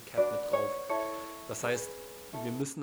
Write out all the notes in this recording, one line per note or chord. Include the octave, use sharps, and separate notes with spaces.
D4 F#4 B4 D5
C#5
E4 A4 C#5
C#4 G#4 B4
C#4 E4 A4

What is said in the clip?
Cap mit drauf. Das heißt, wir müssen